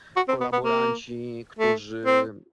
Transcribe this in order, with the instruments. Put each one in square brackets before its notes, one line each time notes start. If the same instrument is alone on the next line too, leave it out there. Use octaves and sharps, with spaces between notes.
[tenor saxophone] F#4
C4
B3
B3
A#3
A3
C4